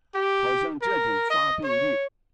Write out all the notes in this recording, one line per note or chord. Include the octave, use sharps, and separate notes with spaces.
G4
A#4
D#5
C#5